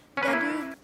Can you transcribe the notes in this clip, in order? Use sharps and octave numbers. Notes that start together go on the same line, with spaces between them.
C#4
B4
A#3
E4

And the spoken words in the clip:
Det du